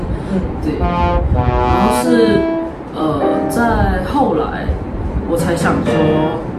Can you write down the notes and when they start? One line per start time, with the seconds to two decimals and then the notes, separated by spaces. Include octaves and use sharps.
0.81 F3
1.34 B2
2.05 E4
3.21 C#4 D#4 G4 D5
5.39 E2 C#3 E3 C#4
5.60 F#2 C3 F3 A3 B3 E4
5.86 D#2 E3 G#3 F4 A#4 D5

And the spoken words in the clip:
嗯，对，然后是呃，在后来。我才想说，